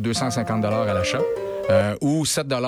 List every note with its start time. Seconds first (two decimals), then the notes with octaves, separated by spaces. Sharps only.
0.15 F3
0.71 C4
0.89 D#5
1.00 D4
1.19 A#4
1.36 G3
1.63 C#5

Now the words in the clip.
250 à l'achat euh, ou 7